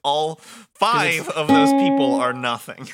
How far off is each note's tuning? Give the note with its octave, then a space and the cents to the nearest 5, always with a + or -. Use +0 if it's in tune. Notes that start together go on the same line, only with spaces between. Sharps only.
C#4 -10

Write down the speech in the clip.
all five of those people are nothing.